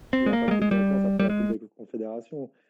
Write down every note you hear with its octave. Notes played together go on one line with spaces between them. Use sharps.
C4
G#3
A#3
G3
G#3
G#3
G3
G3
G#3